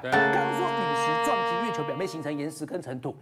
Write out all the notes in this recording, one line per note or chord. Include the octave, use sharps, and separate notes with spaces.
C#3 A3 A#3 F#5 A5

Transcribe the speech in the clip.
对，刚刚说陨石撞击月球表面形成岩石跟尘土。